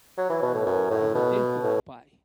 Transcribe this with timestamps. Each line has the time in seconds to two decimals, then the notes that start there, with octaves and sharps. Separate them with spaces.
0.18 F#3
0.30 E3
0.42 B2
0.54 A2
0.66 F#2
0.90 A2
1.15 B2
1.63 A2